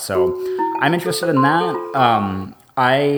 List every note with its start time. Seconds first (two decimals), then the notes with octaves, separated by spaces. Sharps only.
0.15 F#4
0.59 E4
0.75 A5
1.06 A4
1.23 C5
1.37 C6
1.61 A4
1.74 F4
1.97 C#6
2.14 C#6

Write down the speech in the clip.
So I'm interested in that. Um, I